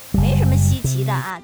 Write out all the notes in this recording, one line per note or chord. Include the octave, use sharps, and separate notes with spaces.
F#1 G3
C3